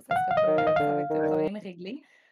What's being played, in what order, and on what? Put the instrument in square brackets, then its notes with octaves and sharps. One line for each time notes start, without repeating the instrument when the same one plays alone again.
[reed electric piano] F5
F#5
F5
D#5
[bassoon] D#3
[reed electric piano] F5
D#5
[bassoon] D3 [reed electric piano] F5
[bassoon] D#3